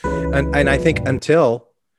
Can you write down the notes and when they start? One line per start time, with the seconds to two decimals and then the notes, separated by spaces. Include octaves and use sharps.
0.04 C#2 E3 G#3 C#4 B4
0.62 B1 F3 G#3
0.92 G2 B2